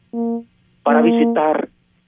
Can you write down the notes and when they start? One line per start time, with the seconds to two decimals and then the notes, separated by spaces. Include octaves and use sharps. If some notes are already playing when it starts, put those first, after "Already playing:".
0.13 A#3
0.88 A#3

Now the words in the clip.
para visitar